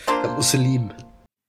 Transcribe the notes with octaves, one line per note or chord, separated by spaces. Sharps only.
A#3 D4 F4 C5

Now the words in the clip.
da musst du lieben?